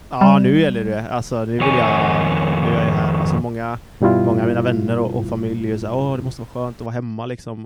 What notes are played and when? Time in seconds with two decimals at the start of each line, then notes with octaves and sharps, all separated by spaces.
0.21 G3
1.60 F2 D#3 C#5 G#5
4.01 G2 B2 G3 E4 F4